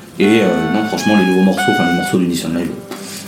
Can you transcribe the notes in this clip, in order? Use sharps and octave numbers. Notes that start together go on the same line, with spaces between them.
A3 F#5
G#5
F#5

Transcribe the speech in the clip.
Et euh, non, franchement, les nouveaux morceaux, enfin les morceaux du Nissan Live,